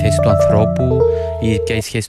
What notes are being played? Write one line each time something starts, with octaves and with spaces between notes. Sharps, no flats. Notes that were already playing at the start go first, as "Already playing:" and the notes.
Already playing: F2 D3 E5
F2 D5
E5
D5
F3 E5
D5
E2 E5
A4
A#4